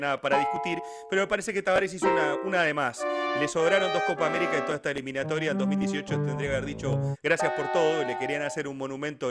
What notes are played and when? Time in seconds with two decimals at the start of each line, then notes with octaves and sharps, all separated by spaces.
0.32 A4 F5 G#5 B5
2.02 E4 G4 A#4 C5
2.99 D4 F4 F#4 D5
3.59 G#4 D5 D#5 G5
4.17 B3 C#4 G4 C#5 D5 E5
5.21 D#3
5.50 G3
6.08 D3
6.46 A1
6.83 C#3
7.39 F#4 D#5 G5 A5